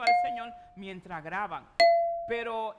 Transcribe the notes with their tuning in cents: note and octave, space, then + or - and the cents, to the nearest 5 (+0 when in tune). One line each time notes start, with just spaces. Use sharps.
F5 +35
F5 -45